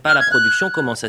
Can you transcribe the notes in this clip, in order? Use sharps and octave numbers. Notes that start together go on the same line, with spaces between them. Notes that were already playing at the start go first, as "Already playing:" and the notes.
F6
G#6
F#6